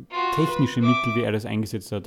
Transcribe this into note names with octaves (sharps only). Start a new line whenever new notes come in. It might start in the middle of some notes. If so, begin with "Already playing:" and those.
F4 F#4
B4
E5 D6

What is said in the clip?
technische Mittel, wie er das eingesetzt hat.